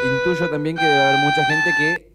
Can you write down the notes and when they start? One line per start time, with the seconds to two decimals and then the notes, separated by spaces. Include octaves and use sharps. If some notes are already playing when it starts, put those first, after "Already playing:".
Already playing: B4
0.77 G5
1.50 A5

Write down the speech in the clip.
Intuyo también que debe haber mucha gente que